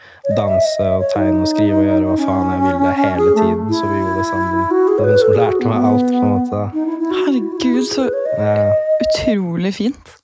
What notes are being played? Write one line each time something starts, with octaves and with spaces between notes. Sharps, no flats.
C#5
D#5
E5
D#5
E5
C#5
D#4
C#4
G#4
A3
E4
F#4
G#4
C#5
B4
A4
G#4
F#4
B3
B3
D#4
E4
E4
F#4
E4
F#4
E4
G#4
G#4
B4
C#5
D#5